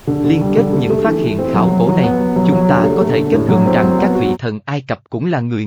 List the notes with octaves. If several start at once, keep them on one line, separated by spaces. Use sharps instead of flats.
D3
D3
G3
D3
A3
A3
E3
E3
C4
F#3
F#3
F#3
B3
F#3
F#3
F#3
D3
A3
A3
D3
A2
F#3
C4
F#3
B3
F#4